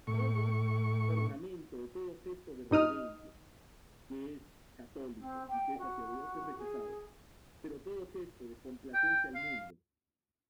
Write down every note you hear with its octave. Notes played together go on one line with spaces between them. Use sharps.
A2 C#6
G2 D#4 D#6 F6
C4
G5
F#4
G#4
G5
F5